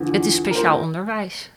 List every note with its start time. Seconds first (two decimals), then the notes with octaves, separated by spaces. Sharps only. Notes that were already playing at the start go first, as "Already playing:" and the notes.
Already playing: E2 D3 F3
0.51 A#4
0.55 C5